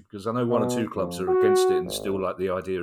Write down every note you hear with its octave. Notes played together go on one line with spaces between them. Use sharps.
B2
F2
F#4
G#1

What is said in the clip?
Because I know one or two clubs are against it and still like the idea